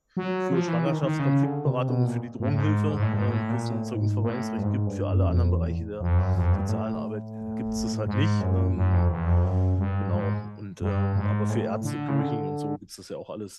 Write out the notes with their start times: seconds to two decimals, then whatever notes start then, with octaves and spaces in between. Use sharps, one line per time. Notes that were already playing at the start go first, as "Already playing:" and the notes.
0.17 F#3
0.51 F3
0.68 E3
0.85 D#3
1.03 D#3
1.19 C#3
1.43 D3
1.65 C3
1.88 B2
2.05 A#2
2.40 A2
2.52 A2
2.58 G#2
2.92 G#2
3.02 A2
3.14 G#2
3.27 A2
3.49 A#2
3.71 A2
3.95 G#2
4.22 A#2
4.29 A2
4.58 G2
4.63 G#2
4.87 G2
5.09 F#2
5.25 E2
5.31 F2
5.54 E2
6.01 F2
6.18 F#2
6.35 F2
6.53 G2
6.69 A2
8.06 G#2
8.40 F#2
8.75 F#2
8.93 F2
9.09 E2
9.26 F2
9.44 F#2
9.78 G2
10.13 G#2
10.81 G2
11.16 G#2
11.50 A2
11.84 D3
12.08 C#3
12.19 D3